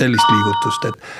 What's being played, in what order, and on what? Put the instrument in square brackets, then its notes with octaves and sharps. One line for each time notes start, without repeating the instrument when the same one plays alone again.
[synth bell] F#6
A#5
D6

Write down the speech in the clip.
sellist liigutust, et,